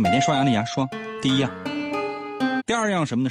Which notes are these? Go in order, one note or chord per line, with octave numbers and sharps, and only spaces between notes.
F5
A3
F#2
D4
G#4
C4